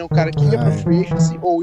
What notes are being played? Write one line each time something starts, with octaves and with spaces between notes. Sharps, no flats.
D#3
D3
D#3
F3
E3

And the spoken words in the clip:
é um cara que ia Ah, pra é. free agency ou